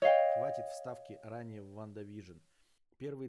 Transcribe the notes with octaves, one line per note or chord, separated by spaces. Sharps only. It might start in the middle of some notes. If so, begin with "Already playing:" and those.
C#5 D#5 F5 G5